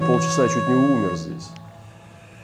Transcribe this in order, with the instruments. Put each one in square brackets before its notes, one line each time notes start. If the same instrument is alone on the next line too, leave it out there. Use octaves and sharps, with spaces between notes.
[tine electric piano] E3 [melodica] C#5